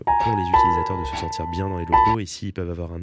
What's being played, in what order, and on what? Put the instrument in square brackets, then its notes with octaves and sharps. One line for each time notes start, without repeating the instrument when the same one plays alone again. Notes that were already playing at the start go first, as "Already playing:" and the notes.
[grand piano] G#5 A#5
A5 B5
A5 B5